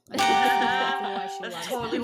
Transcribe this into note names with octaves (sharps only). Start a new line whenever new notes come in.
G4 F#5 A#5